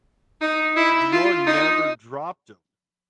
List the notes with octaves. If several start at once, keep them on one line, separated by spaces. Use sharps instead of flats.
D#4
E4
F4
D#4